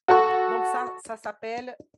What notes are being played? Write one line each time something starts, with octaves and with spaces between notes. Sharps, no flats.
F#4 A4 F#5 C#6